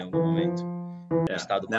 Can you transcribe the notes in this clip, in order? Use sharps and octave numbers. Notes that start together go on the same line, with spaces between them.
E3
F3
E3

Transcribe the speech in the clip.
em algum momento. É, um estado não.